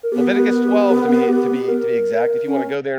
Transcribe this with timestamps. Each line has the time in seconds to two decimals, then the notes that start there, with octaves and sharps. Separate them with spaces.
0.03 A#4
0.12 B3 G4
0.38 A#4
0.65 G4
0.90 A#4
1.21 A#4
1.29 G4
1.68 A#4
2.45 C#4